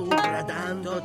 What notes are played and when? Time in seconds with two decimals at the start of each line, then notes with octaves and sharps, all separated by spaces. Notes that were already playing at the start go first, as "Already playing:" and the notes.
0.11 D#4
0.18 G#4
0.24 G#3